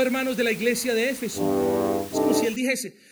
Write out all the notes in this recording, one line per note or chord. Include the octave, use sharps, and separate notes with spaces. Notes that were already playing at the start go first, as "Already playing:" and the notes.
E2 G2
G2 C3 D4 D#4 A4 D#5